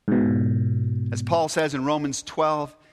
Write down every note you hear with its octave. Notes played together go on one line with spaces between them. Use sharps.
G#2 B2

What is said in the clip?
As Paul says in Romans 12